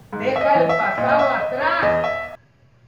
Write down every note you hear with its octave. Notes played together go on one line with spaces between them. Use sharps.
G#2
E5
D#5
E3
E5
A#2 D#5
D#5
E5
D#5
C#5
E2 D#5
E5